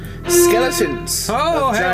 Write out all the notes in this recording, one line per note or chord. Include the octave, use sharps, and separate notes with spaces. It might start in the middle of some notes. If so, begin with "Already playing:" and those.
F4